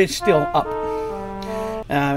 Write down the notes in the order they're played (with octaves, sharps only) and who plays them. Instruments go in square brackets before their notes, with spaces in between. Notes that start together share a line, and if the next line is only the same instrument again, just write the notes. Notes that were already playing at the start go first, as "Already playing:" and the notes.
[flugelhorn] F4
[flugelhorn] D#4 [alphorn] A4
[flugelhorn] G3
[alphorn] A3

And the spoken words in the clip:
it's still up. Uh,